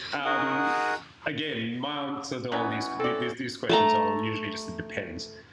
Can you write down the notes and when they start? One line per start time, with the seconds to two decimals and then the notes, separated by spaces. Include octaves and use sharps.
0.25 D#4 F#4 G#4 A#4 F#5 D#6
2.52 B2 E3 F#3 B3 C#4 F#4
3.00 C4 A4 D5
3.69 A3 A5 A#5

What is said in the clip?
Um, again, my answer to all these, these, these questions are usually just it depends.